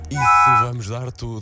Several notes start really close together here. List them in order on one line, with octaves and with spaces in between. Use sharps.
F#5 B5 G#5 E6